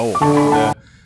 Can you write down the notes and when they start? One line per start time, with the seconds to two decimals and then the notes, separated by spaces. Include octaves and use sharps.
0.15 D6
0.21 D3 A5 C#6
0.36 G#5 B5
0.52 F#5 A5